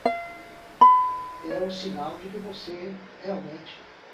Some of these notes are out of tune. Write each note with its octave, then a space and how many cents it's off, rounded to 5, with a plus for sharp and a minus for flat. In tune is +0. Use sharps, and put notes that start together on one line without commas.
F5 -30
B5 +30
C#5 +20